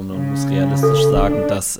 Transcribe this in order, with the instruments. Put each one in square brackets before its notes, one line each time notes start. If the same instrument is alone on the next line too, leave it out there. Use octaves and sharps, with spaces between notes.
[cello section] C#3
[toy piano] A4
[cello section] D4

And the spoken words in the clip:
man muss realistisch sagen, dass